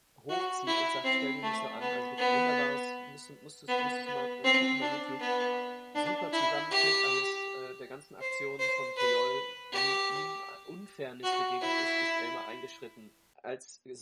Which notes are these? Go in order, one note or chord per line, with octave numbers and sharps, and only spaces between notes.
F#4
E4
C4
A3
B3
B3
B3
B3
C4
D4
B3
D4
E4
G4
C5
C5
B4
G4
F#4
E4